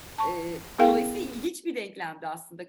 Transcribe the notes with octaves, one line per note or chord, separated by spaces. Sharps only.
A5 C#6
B3 E4 G#4 A#4 F5 G5